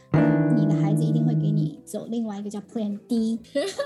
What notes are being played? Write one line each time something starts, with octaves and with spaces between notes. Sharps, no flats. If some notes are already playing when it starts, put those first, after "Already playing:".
D#3 E3 D4